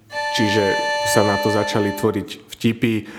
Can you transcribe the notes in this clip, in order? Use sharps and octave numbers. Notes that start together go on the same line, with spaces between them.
D5 A5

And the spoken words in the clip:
čiže sa na to začali tvoriť vtipy